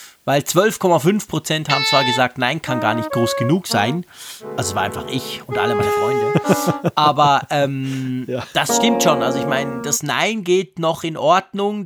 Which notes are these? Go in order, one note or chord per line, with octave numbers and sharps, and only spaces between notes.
A4
D#4
C#5
A#3
B2 D3 G#3 A3
G#4
C#4 D4 B4
D2 F3 A#3 C#4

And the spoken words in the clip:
Weil 12,5 Prozent haben zwar gesagt, nein, kann gar nicht groß genug sein. Also es war einfach ich und alle meine Freunde. Aber ähm, ja. das stimmt schon. Also ich meine, das Nein geht noch in Ordnung.